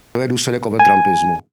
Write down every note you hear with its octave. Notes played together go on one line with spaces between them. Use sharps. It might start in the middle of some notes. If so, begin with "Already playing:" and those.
G#5